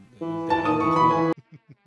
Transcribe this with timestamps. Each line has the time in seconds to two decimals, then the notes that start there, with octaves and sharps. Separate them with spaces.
0.21 E3
0.50 E3 A5
0.65 D#3 D#6
0.80 E3 C#6
0.96 E3 B5
1.11 E3 G#5